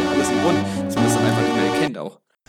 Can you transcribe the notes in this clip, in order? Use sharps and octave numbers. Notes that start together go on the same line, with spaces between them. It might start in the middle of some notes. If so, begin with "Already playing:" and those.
Already playing: F#2 D4 F#4
G3
G2
G2
C#4
A#2 D4 F#4
A#2
A#3
A#4